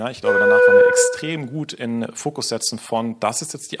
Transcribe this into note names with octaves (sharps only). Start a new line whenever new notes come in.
B4